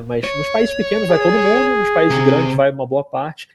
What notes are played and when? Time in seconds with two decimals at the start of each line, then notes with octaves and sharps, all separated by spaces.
0.24 C#5
1.11 G#4
2.10 C3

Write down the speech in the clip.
Mas nos países pequenos vai todo mundo, nos países grandes vai uma boa parte.